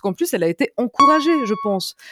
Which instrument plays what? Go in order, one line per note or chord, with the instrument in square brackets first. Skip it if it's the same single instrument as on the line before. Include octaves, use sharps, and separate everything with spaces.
[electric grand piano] C#6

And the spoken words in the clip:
qu'en plus, elle a été encouragée, je pense,